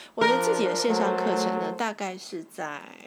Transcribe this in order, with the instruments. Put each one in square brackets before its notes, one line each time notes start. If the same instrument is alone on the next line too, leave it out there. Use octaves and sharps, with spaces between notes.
[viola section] F3 D4 [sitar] A#4
[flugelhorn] F#3 [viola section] A3 A4 C5